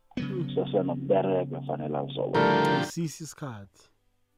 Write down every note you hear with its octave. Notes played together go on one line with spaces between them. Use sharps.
C#3 F#3 B3
A2 D3 F3 G3 G4 A4 A#4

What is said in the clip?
Hmm. sesenombereko efanele azowenza. Ayisisi isikhathi.